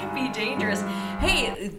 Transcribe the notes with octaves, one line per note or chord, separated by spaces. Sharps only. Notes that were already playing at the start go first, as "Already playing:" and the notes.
Already playing: G2 D3 G#3 D5 G#5 A#5
G2 F3 G#3
G#5
G5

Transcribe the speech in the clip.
could be dangerous. Hey,